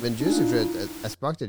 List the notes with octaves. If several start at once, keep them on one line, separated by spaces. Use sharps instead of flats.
D#4
D4
F4
E4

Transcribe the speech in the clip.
men juicy fruit Jeg, jeg smakte